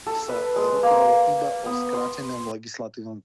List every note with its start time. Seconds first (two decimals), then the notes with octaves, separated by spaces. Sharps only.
0.07 A4
0.28 B4
0.56 G#3
0.83 A#3
1.66 B3
1.94 C6